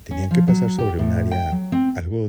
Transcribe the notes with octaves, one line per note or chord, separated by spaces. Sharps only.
C#4
F3
F#3
G4
A2
G5
F#3
C4